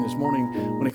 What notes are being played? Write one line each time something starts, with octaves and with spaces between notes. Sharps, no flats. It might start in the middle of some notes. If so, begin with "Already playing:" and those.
Already playing: B2 G#3 B3 D4 G#5 A#5 B5
A#5
A#2 G#3 D#4